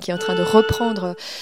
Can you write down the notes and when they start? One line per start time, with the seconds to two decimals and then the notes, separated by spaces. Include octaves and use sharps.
0.16 A4 F#6